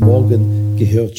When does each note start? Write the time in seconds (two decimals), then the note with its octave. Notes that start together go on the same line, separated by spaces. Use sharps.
0.02 G#2